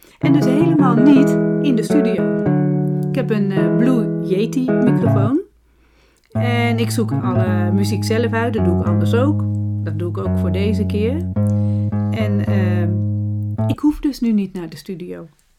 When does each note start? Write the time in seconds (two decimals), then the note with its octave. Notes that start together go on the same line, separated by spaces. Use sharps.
0.23 C#3 E3
0.41 E3 G#3
0.60 C#3 E3
0.79 D3 F#3
0.97 E3 G#3
1.16 E3 G#3
1.90 F#3 A3
2.18 E3 G#3
2.46 D3 F#3
3.57 E3 G#3
4.68 E3 G#3
4.87 D3 F#3
5.01 D3
5.05 A2 C#3
6.35 A2
7.11 C#3
7.23 B2
7.35 A2
7.47 G#2
8.58 F#2
8.86 G#2
10.25 F#2
11.36 G#2
11.92 G#2
12.20 G#2
12.47 G#2
13.58 A2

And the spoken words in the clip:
en dus helemaal niet in de studio. Ik heb een uh, Blue Yeti microfoon en ik zoek alle muziek zelf uit. Dat doe ik anders ook. Dat doe ik ook voor deze keer. En uh, ik hoef dus nu niet naar de studio.